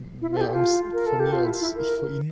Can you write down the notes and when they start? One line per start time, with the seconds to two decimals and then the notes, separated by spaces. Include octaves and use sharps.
0.22 E4
0.32 F4
0.37 A4
0.41 G4
0.52 F4
0.93 A#4
1.06 A4
1.20 G4
1.32 F4
1.45 E4
1.60 E4
1.76 A#4